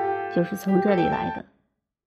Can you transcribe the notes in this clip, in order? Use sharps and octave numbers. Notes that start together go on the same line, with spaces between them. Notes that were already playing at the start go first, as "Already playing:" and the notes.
Already playing: F4 G4 A4
G4
A4
G5
A5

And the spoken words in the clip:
就是从这里来的。